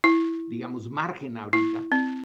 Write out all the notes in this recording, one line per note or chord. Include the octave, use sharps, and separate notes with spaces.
E4
E4
C4